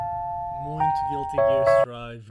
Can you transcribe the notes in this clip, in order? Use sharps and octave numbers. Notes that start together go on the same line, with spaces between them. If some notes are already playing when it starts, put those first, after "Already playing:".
Already playing: F5 A5
G5 A#5
C#5 E5
C#5 E5